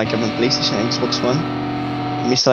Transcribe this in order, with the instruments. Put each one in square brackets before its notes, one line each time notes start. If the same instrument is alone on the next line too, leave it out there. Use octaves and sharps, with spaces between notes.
[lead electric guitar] B2 D4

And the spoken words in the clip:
ik heb een PlayStation en Xbox One. Meestal